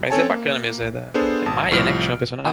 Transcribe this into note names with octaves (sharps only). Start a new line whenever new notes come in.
C4 C#4 A4 C#5 G#5 A5
A#3
B3 D4 G#4 A4 C5
G#1 A5 D#6
C2 A2 F3 F6 D7